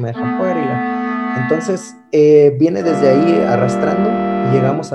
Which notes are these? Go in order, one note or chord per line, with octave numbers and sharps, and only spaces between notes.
A3 B3
G3 A#3 D4 F4 E5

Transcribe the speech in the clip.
me dejan fuera. Y la... Entonces, eh, viene desde ahí arrastrando y llegamos